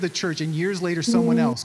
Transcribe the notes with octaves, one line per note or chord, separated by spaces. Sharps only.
A#3